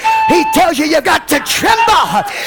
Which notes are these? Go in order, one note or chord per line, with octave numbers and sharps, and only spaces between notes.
A5
A5
A#5